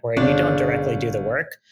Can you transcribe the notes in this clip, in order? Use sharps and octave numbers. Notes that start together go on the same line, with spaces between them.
G1 C#3 D4